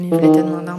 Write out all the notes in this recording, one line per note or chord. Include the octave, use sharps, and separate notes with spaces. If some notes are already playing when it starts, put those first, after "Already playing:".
E3
D#3